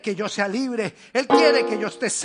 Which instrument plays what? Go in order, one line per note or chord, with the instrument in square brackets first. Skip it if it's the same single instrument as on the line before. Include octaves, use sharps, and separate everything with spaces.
[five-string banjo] B3 C#4 D4 F4 A#4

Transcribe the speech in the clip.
que yo sea libre. Él quiere que yo, esté